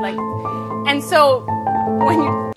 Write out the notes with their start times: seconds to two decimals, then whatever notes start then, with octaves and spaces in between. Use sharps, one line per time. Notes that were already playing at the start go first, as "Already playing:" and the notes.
Already playing: A3 A5
0.12 A3
0.18 C6
0.32 A2
0.45 D6
0.51 A3
0.70 A3 C6
0.90 A3
1.09 A3
1.29 A2
1.48 A2 A5
1.67 A3 G5
1.75 A5
1.87 A3
2.01 A#5
2.07 A2
2.19 D6
2.27 A2 C6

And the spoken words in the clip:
Like, and so when you,